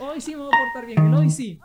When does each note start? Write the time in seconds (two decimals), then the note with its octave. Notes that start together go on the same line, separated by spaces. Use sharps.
0.53 A#5
0.97 D#3